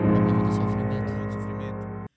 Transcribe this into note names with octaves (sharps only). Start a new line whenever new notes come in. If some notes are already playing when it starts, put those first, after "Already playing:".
Already playing: A#1 G#2 F3 G#3 C4